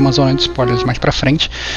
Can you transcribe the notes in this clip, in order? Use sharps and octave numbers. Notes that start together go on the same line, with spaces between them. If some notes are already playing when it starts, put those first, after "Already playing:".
Already playing: F4
F#4